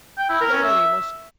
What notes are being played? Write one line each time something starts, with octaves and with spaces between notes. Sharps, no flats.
G5
E4
A#4
C#4
E5